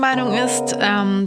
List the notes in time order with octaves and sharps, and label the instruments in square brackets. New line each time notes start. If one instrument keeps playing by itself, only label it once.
[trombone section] C#3 A#4 [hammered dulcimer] B3 D#5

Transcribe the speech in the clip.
Meinung ist, ähm,